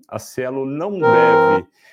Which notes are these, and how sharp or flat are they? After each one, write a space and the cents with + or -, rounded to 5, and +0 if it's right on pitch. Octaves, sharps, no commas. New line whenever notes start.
E3 +30 C4 +0 A#4 +0